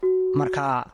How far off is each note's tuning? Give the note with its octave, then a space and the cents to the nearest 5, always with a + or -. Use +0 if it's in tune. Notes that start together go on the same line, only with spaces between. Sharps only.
F#4 +10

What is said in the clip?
Marka